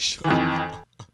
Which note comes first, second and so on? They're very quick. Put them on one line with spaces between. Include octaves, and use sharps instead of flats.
E3 D#3 F2